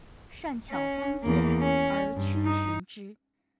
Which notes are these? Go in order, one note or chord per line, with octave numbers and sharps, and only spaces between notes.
C#4
E2 A#3
C#4
G2
D#4